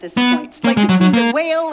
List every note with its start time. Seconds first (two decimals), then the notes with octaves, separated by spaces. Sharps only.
0.17 B3
0.64 A#3
0.77 G#3
0.89 F#3
1.01 F#3
1.13 A#3